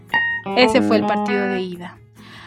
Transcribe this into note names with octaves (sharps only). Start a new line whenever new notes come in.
A#5
G3
A3
G#2
G#3
B3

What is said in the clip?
Ese fue el partido de ida.